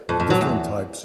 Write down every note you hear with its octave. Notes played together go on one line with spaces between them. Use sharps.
F2
F2
F#3
E2